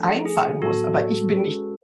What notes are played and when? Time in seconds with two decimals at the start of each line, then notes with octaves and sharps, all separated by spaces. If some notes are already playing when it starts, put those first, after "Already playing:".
Already playing: F3 A3 D4 F4 A4
0.25 G#4
0.62 A2 F#3 B3 F#4 A4
1.35 G#3 C#4 G#4 B4